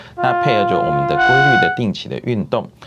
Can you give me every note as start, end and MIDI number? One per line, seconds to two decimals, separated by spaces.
0.19 1.62 65
1.18 1.75 78